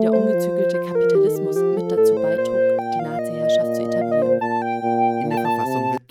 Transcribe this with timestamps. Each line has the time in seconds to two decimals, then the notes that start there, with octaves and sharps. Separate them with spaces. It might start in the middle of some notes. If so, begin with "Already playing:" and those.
Already playing: A3
0.13 C5
0.34 F3
0.74 C5
0.95 A#4
1.15 D#3 G4
1.27 A4
1.36 G4
1.56 F3 G4
1.77 A4
1.97 A2 A4
2.17 C5
2.37 A#2 C5
2.79 G5
2.99 F5
3.19 D#5
3.61 A#2
4.01 F5
4.11 D#5
4.22 C5
4.41 A#2 A5
4.62 G5
4.82 A#2
5.23 A#2
5.31 A5
5.37 G5
5.45 A5
5.65 C3